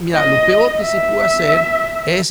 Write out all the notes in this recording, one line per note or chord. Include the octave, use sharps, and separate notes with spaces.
D#5
E5